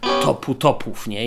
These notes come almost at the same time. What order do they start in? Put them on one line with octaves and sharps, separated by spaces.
B3 G4 C#4